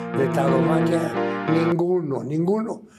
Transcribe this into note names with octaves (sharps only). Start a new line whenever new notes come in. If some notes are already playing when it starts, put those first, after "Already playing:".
Already playing: A#2 F3 A#3 F4
A#2 E3
F3 A#3 F4
A#2
G3 D4 F4 A#4
A#2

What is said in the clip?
de tauromaquia, ninguno, ninguno